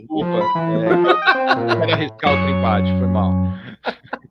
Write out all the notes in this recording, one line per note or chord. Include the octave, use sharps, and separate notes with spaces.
F3
B5
E3
F3
D#5
G5
C4
A#2
A2
F#2 C#5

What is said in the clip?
Desculpa, é que eu não quero arriscar outro empate, foi mal.